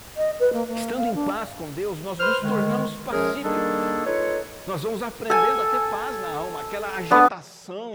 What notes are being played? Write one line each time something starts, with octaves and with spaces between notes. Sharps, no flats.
D#5
B4
A#3
A#3
F5
D4
B4 C5 C6 F6
G#2 D3 D#3 G#3
F#2 F3 G#3 C#4 G#4 A#4
D#3 G3 A#3 D4 G#4 A4
D#4 F4 A4 B4 C#5
A4 G#5
B3 D4